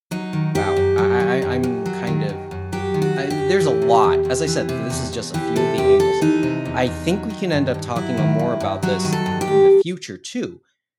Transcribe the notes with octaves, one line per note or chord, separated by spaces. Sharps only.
F#3 D#4
D#3
F#2 G4
F#2
F#3
D#3
F#2
F#2
F#3
D#3
F#2
F#2
F#3 G4
D#3
F#4
F#2
G4
F#2
E3
C3
E2
E2
E3
C3
E2
E2
E3 G4
C3 A4
E2 G4
E2 A4
E3 D#4
C3
E2
E2
F#3
D#3
G2
G2
F#3 E4
D#3
G2
G2
F#3 F#4
D#3
A4
G2
G4
G2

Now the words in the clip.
wow. I, I I'm kind of. I, there's a lot. As I said, this is just a few of the angles. I think we can end up talking more about this in the future too.